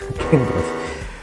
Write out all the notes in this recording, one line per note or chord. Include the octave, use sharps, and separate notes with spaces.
E2 D#3 B3 C#4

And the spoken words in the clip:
剣とかです